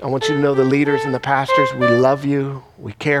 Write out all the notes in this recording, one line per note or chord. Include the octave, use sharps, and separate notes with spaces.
A4
G4
A4
C5
D5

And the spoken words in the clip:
I want you to know the leaders and the pastors, we love you, we care